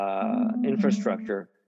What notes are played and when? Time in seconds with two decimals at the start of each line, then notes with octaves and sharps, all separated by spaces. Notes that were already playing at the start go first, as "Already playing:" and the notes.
0.21 A3
0.31 B3
0.43 A3
0.55 B3
0.66 A3
0.78 G3
0.86 A3